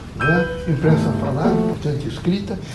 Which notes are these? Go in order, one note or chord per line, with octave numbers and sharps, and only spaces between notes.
E6 G6 D#7
B4
G1 A2
F3 A3 F#4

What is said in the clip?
é? imprensa falada, portanto escrita,